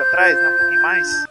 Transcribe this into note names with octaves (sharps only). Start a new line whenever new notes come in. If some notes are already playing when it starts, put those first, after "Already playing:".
Already playing: C5 G6
F4
F4
D4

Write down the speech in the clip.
atrás, né? Um pouquinho mais.